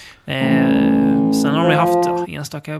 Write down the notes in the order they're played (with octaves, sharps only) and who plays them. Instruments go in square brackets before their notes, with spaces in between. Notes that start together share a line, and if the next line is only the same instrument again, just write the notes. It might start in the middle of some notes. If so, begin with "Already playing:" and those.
[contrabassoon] A1
[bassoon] F3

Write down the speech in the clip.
Eh, sen har de ju haft ja, enstaka...